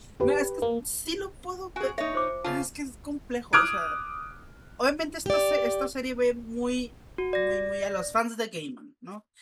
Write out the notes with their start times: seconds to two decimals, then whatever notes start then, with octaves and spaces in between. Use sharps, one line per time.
0.20 G4 B4
0.62 A#3
1.76 F#4 G#4 G#5
1.98 D#4 C#5 E5
2.13 F4 C5 D6
2.44 C#3 F4 A5
3.53 D6 D#6 F6 F#6 G#6 D7
5.26 G4 D5
7.18 F#4
7.33 D5 A#6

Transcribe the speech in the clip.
No, es que sí lo puedo ver, es que es complejo, o sea. Obviamente esta, esta serie ve muy, muy, muy a los fans de Game ¿no?